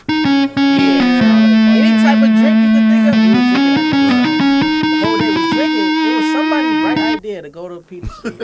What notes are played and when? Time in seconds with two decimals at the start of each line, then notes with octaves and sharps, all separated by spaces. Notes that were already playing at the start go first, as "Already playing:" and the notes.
0.09 D#4
0.25 C#4
0.57 C#4
0.79 C#4
1.00 B3
1.21 A3
3.13 A3
3.34 B3
3.55 C#4
3.77 D#4
3.93 C#4
4.09 B3
4.25 D#4
4.40 C#4
4.62 D#4
4.83 D#4
5.04 E4
5.21 D#4
5.37 E4
5.52 D#4
6.96 D#4